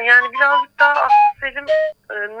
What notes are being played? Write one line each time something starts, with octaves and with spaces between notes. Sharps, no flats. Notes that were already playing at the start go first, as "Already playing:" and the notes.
C#6
C6
B5
A#5
A5
G#5
D#5